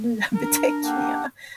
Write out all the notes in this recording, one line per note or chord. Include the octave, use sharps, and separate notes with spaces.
D4 A#4
A#3 G4 A4 F#5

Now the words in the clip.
nya beteckningarna.